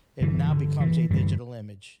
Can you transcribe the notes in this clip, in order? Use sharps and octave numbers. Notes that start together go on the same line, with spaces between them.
G2 D3 E3
D3
E3
G2 D3 E3